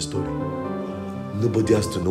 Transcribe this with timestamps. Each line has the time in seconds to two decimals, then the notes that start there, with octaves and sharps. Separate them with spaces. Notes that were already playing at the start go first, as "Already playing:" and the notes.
Already playing: D3
0.14 C4 A4
0.27 B4
0.40 F#2 C5
0.52 C5
0.64 G3 D5
0.89 G3
1.15 C3
1.39 C3
1.65 E2 C5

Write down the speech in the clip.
story. Nobody has to know